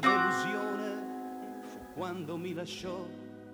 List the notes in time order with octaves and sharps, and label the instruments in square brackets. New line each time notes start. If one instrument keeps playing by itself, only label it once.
[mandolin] C4 F#4 F#5 D6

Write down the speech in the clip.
delusione fu quando mi lasciò